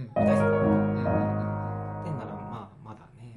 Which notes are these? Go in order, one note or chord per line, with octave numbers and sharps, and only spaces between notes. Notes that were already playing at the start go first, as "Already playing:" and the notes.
G#1 G#2 D#3 D#5
C#5
A#4
C#5
G#1 G#2 D#3
G#1 G#2 D#3 D#5